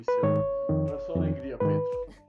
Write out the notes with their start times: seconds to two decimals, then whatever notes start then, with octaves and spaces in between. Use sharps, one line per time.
0.08 B4
0.23 G#2 D#3 C#5
0.69 F2 D#3
1.15 F2 D#3
1.60 G#2 D#3 B4